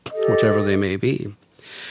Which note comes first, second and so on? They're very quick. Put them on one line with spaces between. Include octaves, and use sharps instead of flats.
D#5 A4 G4